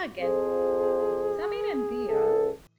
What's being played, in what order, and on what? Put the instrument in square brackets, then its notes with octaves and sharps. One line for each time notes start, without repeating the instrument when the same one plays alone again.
[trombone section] F2 C5 [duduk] G#4
[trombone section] C#2 A4